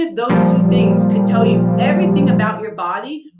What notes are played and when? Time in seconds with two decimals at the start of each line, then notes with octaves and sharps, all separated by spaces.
0.29 A#2 F3 G3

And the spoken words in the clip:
if those two things could tell you everything about your body,